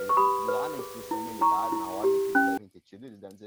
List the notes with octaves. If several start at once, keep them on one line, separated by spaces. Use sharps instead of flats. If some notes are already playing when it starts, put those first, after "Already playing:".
Already playing: B4
C#6
G4 B5 D#6
B4
G#4
E4
E4 A#5 C#6
E4
G4
C#4